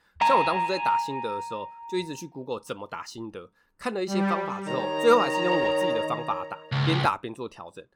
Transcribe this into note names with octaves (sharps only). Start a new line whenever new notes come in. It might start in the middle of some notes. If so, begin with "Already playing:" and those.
G#5 A#5
G3
D#3 C#5 A#5
C#2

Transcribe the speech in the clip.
像我当初在打心得的时候，就一直去 Google 怎么打心得，看了一些方法之后，最后还是用我自己的方法打，边打边做调整。